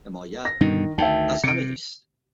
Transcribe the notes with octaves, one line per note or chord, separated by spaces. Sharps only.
A#6
G2 B2 D3 D#3
D2 D#3 E5 G5 A5
C3 C#7 D7